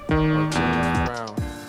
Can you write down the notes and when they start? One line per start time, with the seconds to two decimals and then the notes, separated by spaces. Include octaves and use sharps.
0.11 D#3
0.55 E2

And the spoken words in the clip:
or James Brown